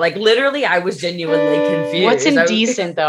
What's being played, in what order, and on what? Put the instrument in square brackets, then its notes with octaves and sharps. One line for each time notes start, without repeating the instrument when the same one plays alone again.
[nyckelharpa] D4 B4